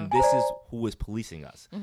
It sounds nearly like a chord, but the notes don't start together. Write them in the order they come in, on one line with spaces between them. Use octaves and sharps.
G#5 A#5 C5 D5